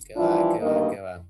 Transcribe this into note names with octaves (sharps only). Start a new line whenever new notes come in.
E3 F3 G3 D4 E4 F4
D2 G2 D#3 A#3 D#5